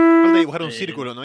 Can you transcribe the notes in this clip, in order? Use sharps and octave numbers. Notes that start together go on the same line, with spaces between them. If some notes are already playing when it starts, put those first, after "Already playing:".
Already playing: E4